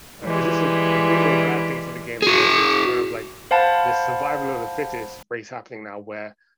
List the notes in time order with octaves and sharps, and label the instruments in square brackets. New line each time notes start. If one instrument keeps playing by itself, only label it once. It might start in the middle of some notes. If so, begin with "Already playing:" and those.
[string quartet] E3 G3 G#3
[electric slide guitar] F#4 G#4
[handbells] C5 F5 F#5 A5 B5 A6